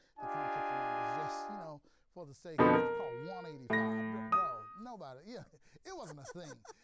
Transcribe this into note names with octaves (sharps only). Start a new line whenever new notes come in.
D4 F4 G4 D#5 G#5
F2 B2 D3 F3 B3
A#4
A2 A#6
D#6